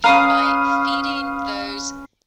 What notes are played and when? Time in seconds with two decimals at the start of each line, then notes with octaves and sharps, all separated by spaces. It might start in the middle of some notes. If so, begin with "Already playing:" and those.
0.04 C#4 B4 F5 A#5 D#6